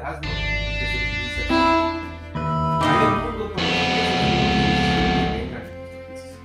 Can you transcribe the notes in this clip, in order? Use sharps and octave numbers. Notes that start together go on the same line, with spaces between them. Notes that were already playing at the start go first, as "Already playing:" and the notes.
G#1 E2 D4
C4 E4
D#2 B4 E5 B5
A#2 D3 D#4 G4 D#5 F5
F2 B3
C#2